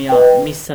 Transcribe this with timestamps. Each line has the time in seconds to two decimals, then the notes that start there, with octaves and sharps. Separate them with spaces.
0.09 G5
0.12 B4
0.15 D#5